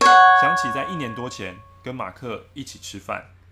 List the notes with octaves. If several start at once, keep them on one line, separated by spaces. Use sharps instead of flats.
C#5 F#5